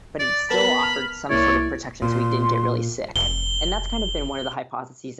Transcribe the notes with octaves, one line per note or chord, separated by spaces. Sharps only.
D5
B3 A#4 A5 B5
F6
C2 A#3 E4 C#5 D5
A#2 C6
F1 G7